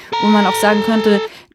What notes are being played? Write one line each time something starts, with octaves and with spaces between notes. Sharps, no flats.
A4 A#5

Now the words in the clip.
wo man auch sagen könnte,